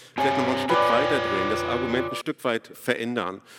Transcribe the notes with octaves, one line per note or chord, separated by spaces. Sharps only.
C4 G4 C#5 G#5
F4 B4 C#5 D5 G5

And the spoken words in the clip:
vielleicht nochmal ein Stück weiter drehen, das Argument ein Stück weit verändern